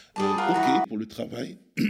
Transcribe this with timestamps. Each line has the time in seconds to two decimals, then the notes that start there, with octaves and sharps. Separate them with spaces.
0.16 G3 G#4 D5 A5
0.38 F4 A#4 F#5
0.54 E3 D#4 F#4 B4